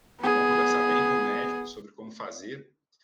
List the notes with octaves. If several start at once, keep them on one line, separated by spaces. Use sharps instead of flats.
B3 G#4